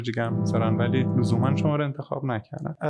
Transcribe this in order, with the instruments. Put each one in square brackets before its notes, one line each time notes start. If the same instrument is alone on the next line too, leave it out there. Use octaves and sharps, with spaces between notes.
[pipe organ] G#2 E3 G3